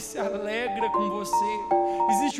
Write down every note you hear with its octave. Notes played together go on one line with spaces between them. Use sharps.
G4 D5
G5
A#5
F4 D5 C6
A#5
F4 D5 G5
A#5
G5